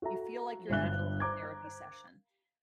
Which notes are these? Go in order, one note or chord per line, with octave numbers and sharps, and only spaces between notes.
F#4 A4 E5 A#5
G1 G2 E5 F#6 G7
C5 A#5 D6 G#6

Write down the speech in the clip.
You feel like you're yes. in the middle of a therapy session.